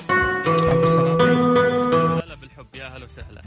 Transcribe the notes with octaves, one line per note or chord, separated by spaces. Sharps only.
F#4
E3
E3
B3
B3
E3